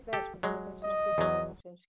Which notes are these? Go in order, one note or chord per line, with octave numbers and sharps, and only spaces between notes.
G4 A4
F#3 G#3
D#5
E2 F#3